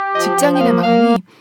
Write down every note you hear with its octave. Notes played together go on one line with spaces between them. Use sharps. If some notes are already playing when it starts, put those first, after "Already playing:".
Already playing: G4
F3 D#5
F3 G5
G5
A#3 F5
A#3 F5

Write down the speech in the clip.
직장인의 마음이